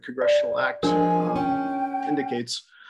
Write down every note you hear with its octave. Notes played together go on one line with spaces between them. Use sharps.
D5
F3 G#3 D4 A#4 G#5
C#4 G5